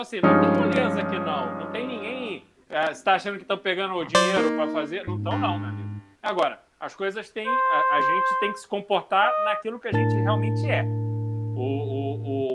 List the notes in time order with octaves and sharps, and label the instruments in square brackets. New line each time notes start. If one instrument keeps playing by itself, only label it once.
[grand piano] G2 F3 G#3 C#4 D#4 F4
[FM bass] F#3 [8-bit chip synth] C5 D5
[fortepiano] A#3 [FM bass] D#4
[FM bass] G#2
[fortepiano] G2
[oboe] C5
D#5
[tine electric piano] A2 D4 A#4 A5 A6